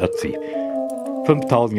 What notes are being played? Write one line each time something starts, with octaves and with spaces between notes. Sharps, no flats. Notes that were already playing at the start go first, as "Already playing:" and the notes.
Already playing: A#4 B4
A4
D4
D#5
C#4 E5
D#5
C4 E5
C4
B3 D#5
C#4
C4 D5
C4
C5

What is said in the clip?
Ötzi. 5000